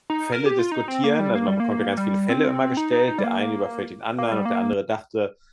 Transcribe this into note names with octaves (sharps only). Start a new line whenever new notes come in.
D#4
A#4
G4
F4
D#4
C4
A#3
G3
A#3
G3
A#3
G3
C4
C4
D#4
D#4
D#4
G3
A#3
A#3
G3
A#3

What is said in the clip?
Fälle diskutieren, also man bekommt ja ganz viele Fälle immer gestellt, der eine überfällt den anderen und der andere dachte,